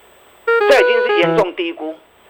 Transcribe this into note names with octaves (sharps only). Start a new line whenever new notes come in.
A#4
G#4
B4
G#4
E3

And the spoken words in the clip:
这已经是严重低估，